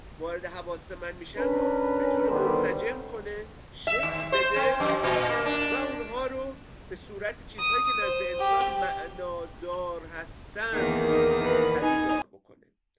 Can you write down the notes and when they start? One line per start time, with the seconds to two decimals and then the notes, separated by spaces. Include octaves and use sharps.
1.37 C#4 D4 A#4 B4
2.30 D2 D#3 G3 B3 C5
3.87 E5
4.03 D#2
4.32 C5
4.56 C4
4.80 F#2
5.03 A#2
5.29 A#3
5.45 D4
7.59 D#6
8.02 C5
8.40 G4
10.73 E2 D#3 A#3
11.09 D#4
11.42 B4
11.81 D#4 G#5